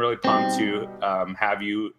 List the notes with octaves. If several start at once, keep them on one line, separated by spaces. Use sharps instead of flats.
B2 G3 C4 D#4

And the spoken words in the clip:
really pumped to um, have you